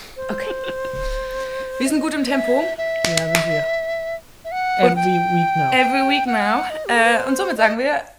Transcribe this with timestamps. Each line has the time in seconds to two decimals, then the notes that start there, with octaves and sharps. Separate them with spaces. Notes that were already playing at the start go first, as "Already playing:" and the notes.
0.17 C5
1.86 E5
1.90 D#5
2.28 D#5
2.34 E5
2.78 E5
4.45 E5
4.52 F#5
4.96 G5
6.26 F#5
6.70 D#5
6.86 G4
6.95 A4
7.04 B4
7.14 C5
7.57 D#5